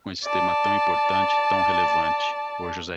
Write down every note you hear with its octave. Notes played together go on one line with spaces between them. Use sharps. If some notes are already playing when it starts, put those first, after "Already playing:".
D5 A5